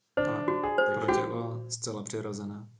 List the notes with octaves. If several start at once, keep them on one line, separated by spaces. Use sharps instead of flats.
D4 C5
F#4
G#4
C5
F#4 G4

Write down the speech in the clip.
Ano, Takže, pro tělo zcela přirozené.